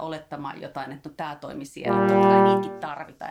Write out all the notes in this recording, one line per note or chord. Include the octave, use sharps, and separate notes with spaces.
A#2 G3